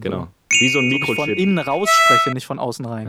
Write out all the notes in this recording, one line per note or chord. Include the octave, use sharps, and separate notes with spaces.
C#7 D#7 F7
E5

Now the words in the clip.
genau. Wie so ein Als ob ich von Mikrochip. innen raus spreche, nicht von außen rein.